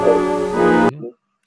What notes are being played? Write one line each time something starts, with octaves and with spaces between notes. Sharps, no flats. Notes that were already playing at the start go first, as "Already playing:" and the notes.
Already playing: F#3 D4 G#4
F3 A#3 D#4 G#4 B4